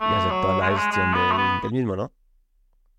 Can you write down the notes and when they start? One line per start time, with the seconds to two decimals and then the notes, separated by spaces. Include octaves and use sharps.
0.01 A3
0.30 F#3
0.61 G#3
0.69 A3
0.77 G#3
0.91 G#3
1.14 B3
1.31 A3
1.37 B3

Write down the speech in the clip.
y hacer toda la gestión del, del, mismo, ¿no?